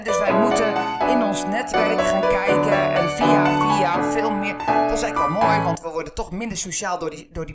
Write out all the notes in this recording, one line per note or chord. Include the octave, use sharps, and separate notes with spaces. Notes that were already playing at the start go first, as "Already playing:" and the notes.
B4 D5
B2 G#3 C#4 E4 C#5 E5
D5 F#5
F#5 A5
F#3 B3 D4 E5 G#5
F#3 B3 D4 D5 F#5
C#5 E5
B4 D5
D3 F#3 B3 D4 B4 D5
C#5 E5
D5 F#5
D3 F#3 B3 D4 E5 G#5
F#5 A5
C#6
G#5 B5
B2 A3 D4
A5
B2 A3 D4 E5 G#5
B5 D6
A2 E3 A3 C#4 G#5 B5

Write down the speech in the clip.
Dus wij moeten in ons netwerk gaan kijken en via via veel meer. Dat is eigenlijk wel mooi, want we worden toch minder sociaal door die, door die